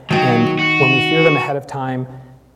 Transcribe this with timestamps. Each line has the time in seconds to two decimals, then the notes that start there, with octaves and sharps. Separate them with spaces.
0.11 D#3 F#3 G5
0.59 F#4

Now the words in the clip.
and when we hear them ahead of time,